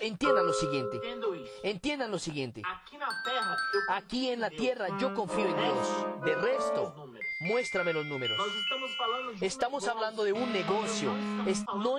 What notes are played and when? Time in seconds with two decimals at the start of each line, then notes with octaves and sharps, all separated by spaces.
0.24 G#4 C5 C6 E6 F6
3.10 G6
3.25 E6
3.42 G6
3.58 G6
3.73 A6
4.87 G3
5.28 F3 G3 G#3 D#4
6.22 E4 B4 C5 D#5 F#5
6.50 A3 A#3 C#4 D5
7.21 C7
7.45 D7
7.77 F6
8.25 F#7
8.67 E7
10.36 G#3 E5